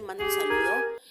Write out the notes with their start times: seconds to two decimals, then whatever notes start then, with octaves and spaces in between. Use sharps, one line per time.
0.19 G4 G#4
0.50 A#4 G#5